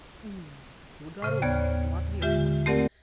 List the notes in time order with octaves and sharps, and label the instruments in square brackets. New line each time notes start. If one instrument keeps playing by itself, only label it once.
[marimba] A2 C#3 C5
D#2 B3 C#5 D5 G#6
D3 G#3 F4 G4 E5 G6
A3 C4 G4 A#4 D5 F#5